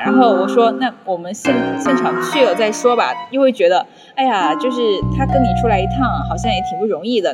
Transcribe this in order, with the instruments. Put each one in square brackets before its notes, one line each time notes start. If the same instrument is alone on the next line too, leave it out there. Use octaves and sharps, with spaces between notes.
[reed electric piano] G#3 C4 G4 C5 F6
[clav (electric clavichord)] B1 C5 [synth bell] C#4 D#4 [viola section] A#4 G5
[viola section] E3 E4 F#4 [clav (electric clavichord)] F3 [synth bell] B3 A#6
[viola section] D4 F4 D#5 [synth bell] F5 A#5 C#7
[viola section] B5
[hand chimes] D4 D#4 C6
[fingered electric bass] B1
[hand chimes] F5 F#5
F#5